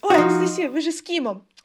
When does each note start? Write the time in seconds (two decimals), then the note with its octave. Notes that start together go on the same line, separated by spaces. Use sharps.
0.10 F#4
0.14 D#4
0.18 F3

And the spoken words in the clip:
Ой, Анастасия, вы же с Кимом